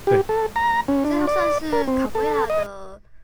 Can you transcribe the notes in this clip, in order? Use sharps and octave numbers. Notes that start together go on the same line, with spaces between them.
G4
A4
A#5
C#4
D4
D5
A#4
C4
A4
D#5